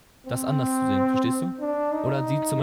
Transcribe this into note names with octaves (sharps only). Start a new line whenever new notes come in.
C4
D4
D#4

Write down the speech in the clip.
das anders zu sehen, verstehst du? Oder die zum Mhm.